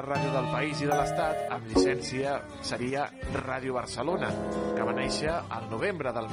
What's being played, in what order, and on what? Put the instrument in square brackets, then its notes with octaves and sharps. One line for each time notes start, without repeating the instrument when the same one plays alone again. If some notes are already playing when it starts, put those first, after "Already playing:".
[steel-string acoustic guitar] D#3 A5 [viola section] D5 D#5
[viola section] G#4 [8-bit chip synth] D5 D#5 F5 [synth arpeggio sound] F#5
[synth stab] A#3 C#4 F#4
[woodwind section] E2 G2 E3 F3 G#3